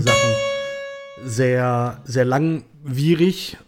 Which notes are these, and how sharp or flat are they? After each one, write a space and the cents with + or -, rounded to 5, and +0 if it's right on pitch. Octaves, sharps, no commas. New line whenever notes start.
C#5 +5